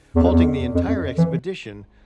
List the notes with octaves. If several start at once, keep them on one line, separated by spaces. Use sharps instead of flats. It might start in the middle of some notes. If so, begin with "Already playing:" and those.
E2
F2
E2
F2
F2
E3